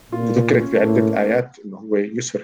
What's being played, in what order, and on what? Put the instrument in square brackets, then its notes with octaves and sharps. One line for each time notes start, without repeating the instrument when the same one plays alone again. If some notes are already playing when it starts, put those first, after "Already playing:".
[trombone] A#2 [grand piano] F4
[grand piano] C#4
A3
[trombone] A2 [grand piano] A#3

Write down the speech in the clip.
وذكرت بعدة آيات إنه هو يسر.